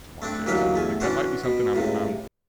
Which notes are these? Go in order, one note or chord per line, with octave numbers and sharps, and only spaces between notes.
A3 C4 D4
D#2 D3 E3 F#3 B4 F5
E2 A3 G#5
E3 C#4 D4 F#4 C5
B2
C#2 A2 C3